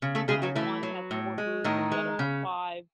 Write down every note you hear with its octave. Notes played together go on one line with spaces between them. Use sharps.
C#3
A3 A4
C#3 G#3 G#4
F#3 F#4
E3 A3 E4
F#3
A2
G#3
A2 D#3 D#4
G#3
C#3